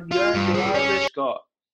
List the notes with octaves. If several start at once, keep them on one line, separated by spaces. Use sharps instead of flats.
F4
G2
G#4 B4
C#5 G#5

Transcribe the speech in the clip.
بیارن توی ورزشگاه.